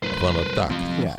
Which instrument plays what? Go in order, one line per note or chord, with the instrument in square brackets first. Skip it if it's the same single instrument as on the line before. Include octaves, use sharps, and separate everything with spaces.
[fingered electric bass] C2 F#2 A2 [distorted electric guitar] B4 C5
[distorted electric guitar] F3 C4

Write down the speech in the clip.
Van de tak. Ja.